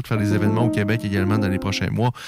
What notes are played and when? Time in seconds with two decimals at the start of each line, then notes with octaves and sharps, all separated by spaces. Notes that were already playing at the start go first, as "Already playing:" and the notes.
0.16 D#4
0.31 F3
0.45 A3
0.60 D#4
1.17 F4
1.26 D4
1.35 C4